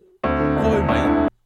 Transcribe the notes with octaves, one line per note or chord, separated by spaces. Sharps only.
D2 C4
D3 C4
E1 D4
E1
D2 D4
D3 E4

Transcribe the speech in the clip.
koymayın.